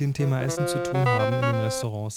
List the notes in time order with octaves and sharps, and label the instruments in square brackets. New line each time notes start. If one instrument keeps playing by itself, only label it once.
[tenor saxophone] E3
F3
E3
F3
F#3
B3
C4
C4
C#4
C4